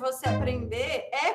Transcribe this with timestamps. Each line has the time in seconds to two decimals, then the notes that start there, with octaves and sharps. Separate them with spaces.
0.26 G#2 G#3 C5
0.40 E2